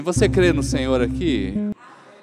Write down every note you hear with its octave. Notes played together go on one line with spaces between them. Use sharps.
C2 A#2 C4
C#4
C4
C4
C4
G#3